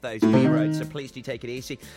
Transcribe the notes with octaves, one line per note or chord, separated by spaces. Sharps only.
A2
C3
D#3